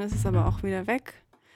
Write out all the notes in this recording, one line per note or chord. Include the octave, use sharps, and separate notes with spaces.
G#2
A2
G#2
G2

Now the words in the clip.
ist es aber auch wieder weg.